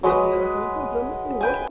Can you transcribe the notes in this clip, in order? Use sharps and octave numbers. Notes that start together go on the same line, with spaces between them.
F#3 G#3 B4 D#5
B4 G5 G#5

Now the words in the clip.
da federação encontrando com outra,